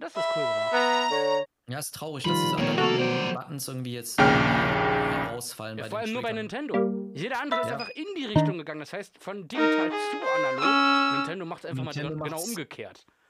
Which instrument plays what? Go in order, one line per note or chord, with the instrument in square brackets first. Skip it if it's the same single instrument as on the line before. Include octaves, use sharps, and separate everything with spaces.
[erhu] E5 [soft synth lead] B5
[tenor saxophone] B3 [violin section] A#5
[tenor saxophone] D3 [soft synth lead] C#5
[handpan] D#3 F3 G3 [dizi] F4 [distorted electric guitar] B5
[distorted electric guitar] E2 D#3 [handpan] A3 B3 [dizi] C#5
[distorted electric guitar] A#3 [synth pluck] F#4 [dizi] A4
[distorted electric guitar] F#3 D5 [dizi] C5
[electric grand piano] A#1 D#2 C#3 G5 F6
[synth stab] G3 A#3
E5 B5 A6
D#7
[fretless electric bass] D#3 D4 [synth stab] D#4
[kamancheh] D#4 A#4
G#4
C5
C#4 E6